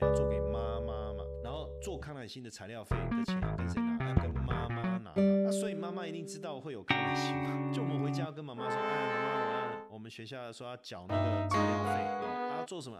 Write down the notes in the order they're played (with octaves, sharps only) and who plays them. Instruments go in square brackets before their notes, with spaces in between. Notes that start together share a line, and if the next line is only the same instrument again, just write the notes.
[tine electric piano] C#2 G#4 B4 D5
[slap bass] E1
A#3
F#3
G#1
F2
A#3
C3
E2
C2
D#1
A#2
F#3
[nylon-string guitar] G3 D5
[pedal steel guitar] C#3 D4 F#4 G5 A#5
[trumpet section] G#3 C4 A4
[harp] G2 A#3 [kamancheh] D#4 E5
[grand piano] G#3 C#6 [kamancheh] D#4 F4
[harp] G#4 A#4 B4 [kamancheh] F5 F#5
[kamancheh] B3 [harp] G#4